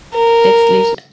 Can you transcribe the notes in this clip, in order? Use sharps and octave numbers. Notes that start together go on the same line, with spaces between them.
A#4